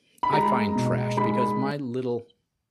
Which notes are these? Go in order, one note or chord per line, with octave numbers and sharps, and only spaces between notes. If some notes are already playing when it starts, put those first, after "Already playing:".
B5
G#3 A#5
B2
G#3 B5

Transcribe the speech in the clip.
I find trash because my little